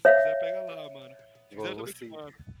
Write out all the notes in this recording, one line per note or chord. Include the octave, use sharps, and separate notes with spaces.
C#5 E5 F5